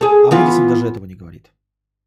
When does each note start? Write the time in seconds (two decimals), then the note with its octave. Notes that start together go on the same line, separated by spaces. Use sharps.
0.01 G#4 A4
0.31 E3 B3 F4